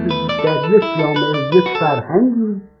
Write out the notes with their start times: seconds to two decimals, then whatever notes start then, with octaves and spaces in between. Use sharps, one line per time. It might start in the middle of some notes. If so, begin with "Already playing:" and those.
Already playing: E2 E3 A3
0.11 B4
0.29 D5
0.39 A4
0.47 B4
0.63 A4
0.82 E4
0.99 A4
1.16 B4
1.34 D5
1.52 B4
1.66 F#4
1.75 A4